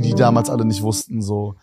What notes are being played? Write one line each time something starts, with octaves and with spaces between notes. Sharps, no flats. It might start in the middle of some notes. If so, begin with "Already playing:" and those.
Already playing: D3 D#3 G3
G3
D4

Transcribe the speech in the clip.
die damals alle nicht wussten, so.